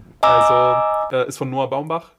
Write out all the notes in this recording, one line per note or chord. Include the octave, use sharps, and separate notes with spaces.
D#5 G#5 A#5 D6 E6